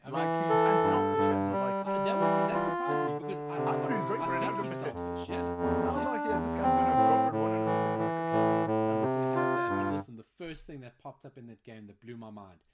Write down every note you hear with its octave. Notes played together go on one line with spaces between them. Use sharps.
E3
A4
G2
G2
G3
G3
E3
F4
D3
D3
C3
E4
C3
C3
F2
F2
E2
D4
E2
C4
A2
A2
E3
E3
A2
A2
C3
F4
G2